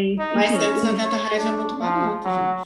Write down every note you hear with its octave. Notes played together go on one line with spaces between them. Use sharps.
D#4
C#4
C#5
D4
F3
F#3